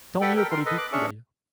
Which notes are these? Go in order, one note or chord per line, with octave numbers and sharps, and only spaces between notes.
G4 A4 B4 D5 F#5 G5
A4 A#4 G5
A#4 C6
A4 B4 D#5
D6 F#6
C#4 D4 G#4 C#5 E5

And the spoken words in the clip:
Tant mieux pour les plus petits d'ailleurs.